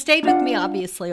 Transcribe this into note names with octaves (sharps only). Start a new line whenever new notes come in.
D4 F4 F#5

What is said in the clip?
stayed with me, obviously,